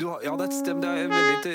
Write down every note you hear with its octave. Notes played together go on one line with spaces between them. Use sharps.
C#4
G#4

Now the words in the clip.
Du har, ja, det er et steg, det er veldig,